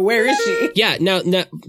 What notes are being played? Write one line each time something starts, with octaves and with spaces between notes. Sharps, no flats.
B4
G#5
A#4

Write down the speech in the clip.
where is she? Yeah, now, now